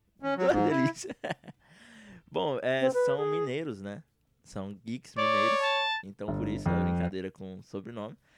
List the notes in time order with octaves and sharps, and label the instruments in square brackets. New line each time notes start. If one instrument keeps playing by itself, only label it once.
[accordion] C#4
F#3
G#2
E4
[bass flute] C4
B4
G#4
[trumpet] C#5 [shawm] D5
[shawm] A5
[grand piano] G1
F2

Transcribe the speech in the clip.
Duas delícias. Bom, é, são mineiros, né? São geeks mineiros. Então, por isso, a brincadeira com o sobrenome.